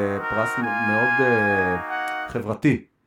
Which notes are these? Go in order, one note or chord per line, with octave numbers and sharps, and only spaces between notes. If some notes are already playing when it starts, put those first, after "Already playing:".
Already playing: C4 D#4 F#4
A#4
A#3 F4 G#5
A#3 D#4 F#4
F#5